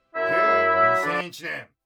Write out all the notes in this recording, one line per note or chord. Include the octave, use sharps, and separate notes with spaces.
F#2 E4 E5
F#2
F#3
D3 D4 D5